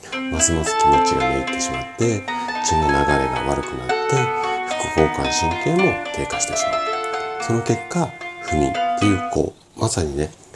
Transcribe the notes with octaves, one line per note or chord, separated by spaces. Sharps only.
C4
E4
A4 A5
C4
F4
C4
C4
C4
B3 A#5
A5
D#4
A5
A4
G#5
D#4 G#5
B3
F#4
A4 F#5
B3
F#4
D#4
B3
D#4
F4
D4
D4
D4 F5
E5
F4
E5
A4
F#5
F4 F#5
A#3
F4
F4
F4
F4
B3 F5
B3